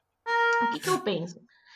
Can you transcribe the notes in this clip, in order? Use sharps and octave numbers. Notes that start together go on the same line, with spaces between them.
A#4